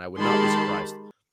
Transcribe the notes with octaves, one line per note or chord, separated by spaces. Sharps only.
D#3 G#3 G4 A5 B5 C6